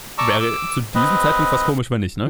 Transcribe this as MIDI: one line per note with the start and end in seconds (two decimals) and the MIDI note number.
0.18 0.37 74
0.18 0.37 81
0.18 0.37 82
0.18 0.37 85
0.18 0.37 86
0.18 0.37 88
0.40 0.78 86
0.40 0.78 88
0.95 1.69 60
0.95 1.69 71
0.95 1.69 75